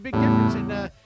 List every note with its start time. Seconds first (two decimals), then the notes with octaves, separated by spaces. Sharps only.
0.13 E2 A2 C#3 G3